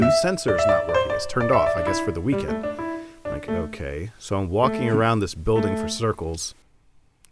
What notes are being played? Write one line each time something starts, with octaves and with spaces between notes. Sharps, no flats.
E5
D5
E5
D5
D5
C5
D5
D5
E5
D5
D4
E4
G3
A3
D4
E4
D4
A3
A3
A3